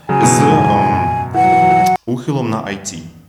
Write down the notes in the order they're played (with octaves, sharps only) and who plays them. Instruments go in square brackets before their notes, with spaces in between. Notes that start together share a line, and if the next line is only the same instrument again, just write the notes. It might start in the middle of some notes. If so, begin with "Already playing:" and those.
[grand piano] C#3 F#3 [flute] G#5
[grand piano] B2 E3
G#2
F#2 B2
[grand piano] E3 [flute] F#5
[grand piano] F#3
E3
F#3
E3
F#3